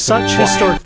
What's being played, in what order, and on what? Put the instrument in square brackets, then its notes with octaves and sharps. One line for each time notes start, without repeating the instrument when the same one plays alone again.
[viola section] G3 D4 G5 A5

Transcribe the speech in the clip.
such wild historic